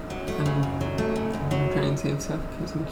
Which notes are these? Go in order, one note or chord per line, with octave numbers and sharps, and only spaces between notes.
F#3
A3
C#3
F#2
F#3
A3
C#3
F#2
F#3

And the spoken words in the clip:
I'm, I'm gonna try and save stuff because I'm